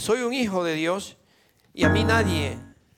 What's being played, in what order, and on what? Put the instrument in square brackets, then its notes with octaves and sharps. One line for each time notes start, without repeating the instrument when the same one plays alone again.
[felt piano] F#1 D#3 G#6